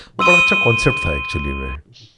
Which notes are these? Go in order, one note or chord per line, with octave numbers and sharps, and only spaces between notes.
C6 E6 D#7 G7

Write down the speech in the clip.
वो बड़ा अच्छा कॉन्सेप्ट था एक्चुअली में।